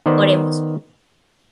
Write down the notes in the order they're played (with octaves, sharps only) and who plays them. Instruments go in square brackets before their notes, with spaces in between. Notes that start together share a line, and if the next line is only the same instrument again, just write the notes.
[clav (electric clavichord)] D#3 B3 C5 D5